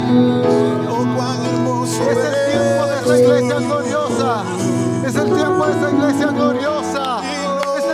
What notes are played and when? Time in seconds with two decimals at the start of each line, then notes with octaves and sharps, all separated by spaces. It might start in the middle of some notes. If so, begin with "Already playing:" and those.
Already playing: B2
0.09 B3
0.27 B3
0.45 B2 G#4
0.96 B2
1.48 B2
2.01 A#2 A#4
2.53 A#2
3.05 B2 B4
3.57 A#2
4.09 A#2 A#4
4.61 B2
5.15 A#2 G#4
5.31 F#4
5.49 F#4
5.66 A#2 F#4
5.92 C#4
6.19 A#2 C#4
6.35 B3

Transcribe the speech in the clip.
Es el tiempo de esa iglesia gloriosa. Es el tiempo de esa iglesia gloriosa.